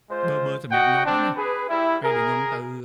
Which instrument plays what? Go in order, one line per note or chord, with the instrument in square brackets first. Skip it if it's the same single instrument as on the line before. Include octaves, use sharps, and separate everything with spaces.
[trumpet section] G#3 F4 C5
F#4 D#5 F#5 G5
C4 D4
G#4 B4
G3 E4
G#4 A#4